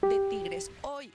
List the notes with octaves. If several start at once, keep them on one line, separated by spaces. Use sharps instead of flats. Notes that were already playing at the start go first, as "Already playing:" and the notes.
G4